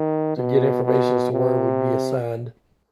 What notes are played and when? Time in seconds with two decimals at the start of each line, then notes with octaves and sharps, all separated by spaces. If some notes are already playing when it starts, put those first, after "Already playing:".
Already playing: D#3
0.37 B2
0.84 B2
1.32 C3